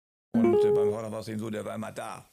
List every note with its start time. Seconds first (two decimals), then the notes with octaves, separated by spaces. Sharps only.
0.35 A#3
0.44 F4
0.53 G#4